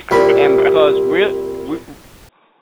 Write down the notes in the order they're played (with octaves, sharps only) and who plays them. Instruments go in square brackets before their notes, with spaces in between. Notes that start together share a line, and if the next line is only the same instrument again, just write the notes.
[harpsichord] C2 A#2 B5